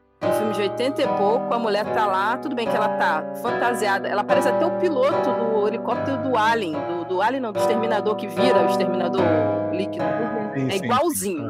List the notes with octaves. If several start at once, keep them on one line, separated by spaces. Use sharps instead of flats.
A#2 G#3 D#4 G4
D#3 G3 B3
B2 G#3 C#4
C#3 G3 C#4
B2 A#3 E4
A#2 G3 C#4 G4
B2 G3 C#4 E4
G#2 D#3 A#3 E4
A#2 A#3 C#4 E4
A#2 G3 B3
B2 G3 B3
G#2 E3 A#3
C#3 E3 G#3 D#4